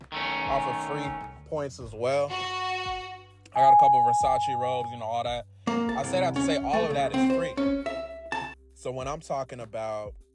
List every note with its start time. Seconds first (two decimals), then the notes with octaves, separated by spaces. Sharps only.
0.12 D#3 A3 C#4
2.29 F#4
3.56 G#5
5.67 A#3
5.89 A5
6.04 C2
6.36 C#4
6.73 A3
6.90 C#3
7.14 C4
7.30 C5
7.57 C#4
7.86 E5
8.32 A5